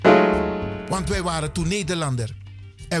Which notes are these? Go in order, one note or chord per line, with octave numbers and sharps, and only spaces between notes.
F#3 G#3 A3 D#4 F4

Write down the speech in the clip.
Want wij waren toen Nederlander. En